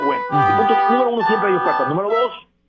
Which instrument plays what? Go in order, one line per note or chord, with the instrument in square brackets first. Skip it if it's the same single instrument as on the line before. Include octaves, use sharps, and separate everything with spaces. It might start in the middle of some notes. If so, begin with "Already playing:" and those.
Already playing: [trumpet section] B4
B3 G4
B3 G4 A5
A5
E5